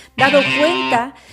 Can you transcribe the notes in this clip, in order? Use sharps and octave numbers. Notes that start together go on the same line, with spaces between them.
C3
G3
F#3
G3
C3